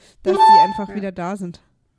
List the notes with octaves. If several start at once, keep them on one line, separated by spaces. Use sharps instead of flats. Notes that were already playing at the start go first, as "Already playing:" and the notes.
F#4
G4
A5